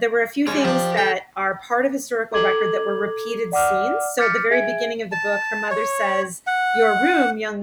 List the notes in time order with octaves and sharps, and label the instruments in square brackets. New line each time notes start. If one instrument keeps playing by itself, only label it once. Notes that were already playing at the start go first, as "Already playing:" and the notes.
[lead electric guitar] G3 G#3 [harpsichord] C#4
[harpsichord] F3 D4 [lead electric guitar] G4
[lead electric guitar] A4 [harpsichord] G5
[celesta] A4 A#5 D6 G#6 F#7
D5 F#5 D6 F6
D6 F6 G6 A6 B6 C#7
G#4 E5 G#5 G#6 D7
[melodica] A5
C#5
F#5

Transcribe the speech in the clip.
there were a few things that are part of historical record that were repeated scenes. So at the very beginning of the book, her mother says, Your room, young